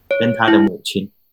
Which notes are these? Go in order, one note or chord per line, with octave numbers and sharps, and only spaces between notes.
C#5
E4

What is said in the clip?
跟他的母亲，